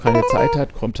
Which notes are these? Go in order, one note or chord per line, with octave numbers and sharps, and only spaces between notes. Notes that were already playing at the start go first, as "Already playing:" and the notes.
A#4
E4
B4
C5
A#4